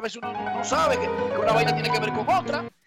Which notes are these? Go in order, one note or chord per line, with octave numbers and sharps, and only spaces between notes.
G#2 F#5
G#5
G#3
F#5
G#3 F5
F2
D#5
F2
B4
G#3 A#4
G#2 B4
C#5
G#2
D#5
D#3 F#5
A#3 F#5
A#3
B5
B2
A#2
A#2
A#3